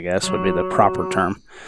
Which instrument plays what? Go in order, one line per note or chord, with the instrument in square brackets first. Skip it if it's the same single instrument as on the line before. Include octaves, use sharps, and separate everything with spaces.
[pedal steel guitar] F#3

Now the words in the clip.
guess would be the proper term.